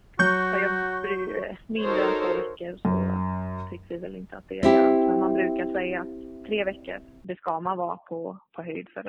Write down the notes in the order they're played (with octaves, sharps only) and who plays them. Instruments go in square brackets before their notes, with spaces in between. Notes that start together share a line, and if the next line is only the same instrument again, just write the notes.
[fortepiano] F#3 [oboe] F#4 [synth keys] C#6 G6
[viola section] D#4 F#4 A4 A#4 C5 C#5
[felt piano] F#2
[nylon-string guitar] C4 E4 G4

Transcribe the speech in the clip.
Ja, jag bryr, mindre än två veckor så tycker vi väl inte att det är lönt. Men man brukar säga att tre veckor, det ska man vara på, på höjd för